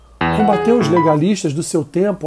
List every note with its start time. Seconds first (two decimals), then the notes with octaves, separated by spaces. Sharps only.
0.21 E2
0.40 F#5
0.53 G#4
0.81 A2
0.97 B5